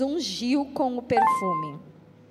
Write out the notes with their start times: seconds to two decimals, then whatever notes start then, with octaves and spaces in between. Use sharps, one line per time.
1.17 G5
1.22 A5
1.27 C6